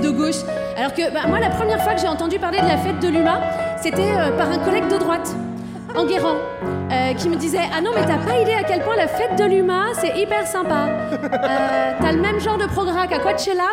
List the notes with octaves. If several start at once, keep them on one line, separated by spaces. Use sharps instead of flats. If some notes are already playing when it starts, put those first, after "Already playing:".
Already playing: A#2 F#3 C#5
C#5
D#5
C#5
E2 D#3 F#3 E5
F#5
E5
F#5
E5
F#2 E3 F#5
E5
F#5
E5
E5
F#2 D#3 F#3 C#5
B4
A#4
D#4
C#4
E4
F#4
E4
F#4
E4
F#4
E4
A#2 F#3
A#4
C#5
B4
F#2 C#3 F#3
G#2 E3 D#5
F#5
D#5
C#5
D#5
F#5
A#2 F#3 F#5
E5
E5
A#2 F#3 D#5
E5
D#5
D#5
F#5
E5
D#5
E5
E2 D#3 F#3
B4
C#5
D#5